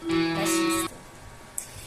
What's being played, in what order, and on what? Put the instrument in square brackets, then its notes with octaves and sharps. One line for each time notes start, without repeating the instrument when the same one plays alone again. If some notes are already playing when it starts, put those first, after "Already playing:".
[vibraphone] E4
[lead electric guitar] E3 [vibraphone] F#4
[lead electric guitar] E3
[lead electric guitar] F#3 [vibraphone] C#5